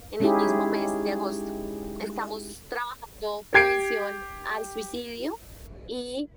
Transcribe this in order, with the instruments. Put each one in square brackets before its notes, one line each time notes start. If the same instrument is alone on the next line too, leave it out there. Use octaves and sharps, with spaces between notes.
[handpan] G#3 C#4 D#4 E4 G4 G#4
[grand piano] G4 G#6 C7 D7